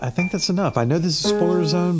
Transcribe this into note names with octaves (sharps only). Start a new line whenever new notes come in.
D7
G#3